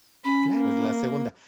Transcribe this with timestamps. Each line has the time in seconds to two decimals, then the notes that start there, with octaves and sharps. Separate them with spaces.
0.24 C#4 B5
0.55 A#3